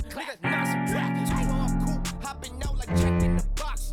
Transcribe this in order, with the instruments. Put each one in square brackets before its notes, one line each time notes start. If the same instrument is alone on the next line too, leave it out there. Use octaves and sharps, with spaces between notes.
[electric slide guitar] C3 F3 A#3 C#4 D4 A#4
[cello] F2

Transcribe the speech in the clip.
Nigga, non subtract. Two door cool. Hopping out like Jack in the box.